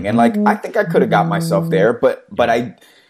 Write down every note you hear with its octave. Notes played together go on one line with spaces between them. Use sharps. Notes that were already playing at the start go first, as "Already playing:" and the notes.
A#3
G#3
E3
F#3
E3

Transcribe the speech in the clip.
Mm-hmm. And like, I think I could have got myself there, but, but I,